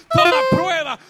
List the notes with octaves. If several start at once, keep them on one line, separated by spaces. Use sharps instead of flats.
E5
D#5
F4
C5